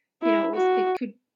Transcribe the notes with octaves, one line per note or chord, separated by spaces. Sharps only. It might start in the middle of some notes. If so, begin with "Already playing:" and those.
E4
F#4